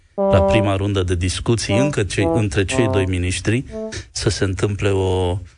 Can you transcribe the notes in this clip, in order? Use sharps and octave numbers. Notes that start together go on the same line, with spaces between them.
G3
G3
E3
C3
A3